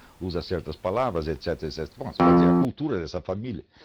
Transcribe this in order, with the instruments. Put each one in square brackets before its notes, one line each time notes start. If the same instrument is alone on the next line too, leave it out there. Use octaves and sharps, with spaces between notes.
[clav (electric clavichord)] F2